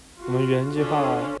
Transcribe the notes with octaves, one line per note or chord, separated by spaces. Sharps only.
F4 F#4
C#4 D4 F4 A4